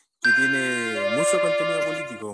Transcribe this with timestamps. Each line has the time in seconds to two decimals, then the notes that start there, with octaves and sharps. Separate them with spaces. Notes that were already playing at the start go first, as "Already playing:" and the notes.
0.25 F4 G6
0.96 D5